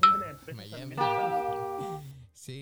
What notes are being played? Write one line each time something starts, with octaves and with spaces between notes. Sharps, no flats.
E6
A#3 G4